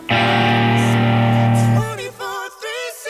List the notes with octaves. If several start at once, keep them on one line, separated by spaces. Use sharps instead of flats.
A#2 G3